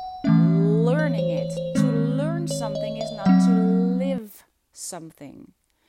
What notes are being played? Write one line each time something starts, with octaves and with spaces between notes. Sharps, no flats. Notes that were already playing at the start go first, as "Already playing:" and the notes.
Already playing: F#5
E3 A3 C#4 E5
C#5
C5
C#5
C5
D#3 G#3 C4 C#5
C#5
D#5
E5
F#3 C4 F#5